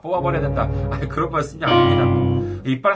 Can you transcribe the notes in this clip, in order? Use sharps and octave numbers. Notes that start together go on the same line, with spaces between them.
B1 G2 C#3
G1 F#2 C3 D#4 F4 D5